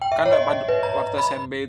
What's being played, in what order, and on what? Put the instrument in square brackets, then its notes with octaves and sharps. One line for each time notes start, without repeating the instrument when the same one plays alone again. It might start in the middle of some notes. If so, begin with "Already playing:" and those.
[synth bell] G5
E5
C#5
D#5
B4
A#5
B5